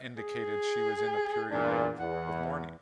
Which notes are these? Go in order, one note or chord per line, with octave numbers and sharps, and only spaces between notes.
G#4
E2 A#2 D4
E2 F#5